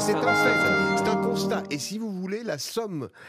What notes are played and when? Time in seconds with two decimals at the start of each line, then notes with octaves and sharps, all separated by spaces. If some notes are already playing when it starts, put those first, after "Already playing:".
Already playing: G#2 D#3 G#3 C4 D#4
0.26 F5
0.58 F#2 D#3 G3 A#3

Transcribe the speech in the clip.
C'est un fait, c'est un constat. Et si vous voulez, la somme